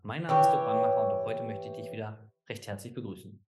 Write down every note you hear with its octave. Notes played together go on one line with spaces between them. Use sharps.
E3 G4 C#5